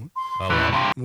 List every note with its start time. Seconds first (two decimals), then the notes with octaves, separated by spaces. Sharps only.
0.16 C6
0.50 A2 E3
0.73 G2 C3 C6